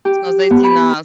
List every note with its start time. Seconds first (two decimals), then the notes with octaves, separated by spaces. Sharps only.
0.05 G4
0.50 B3
0.64 B5